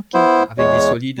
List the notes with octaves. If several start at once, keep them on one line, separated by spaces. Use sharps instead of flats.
B3 E4 C5
E2 G#3 C#5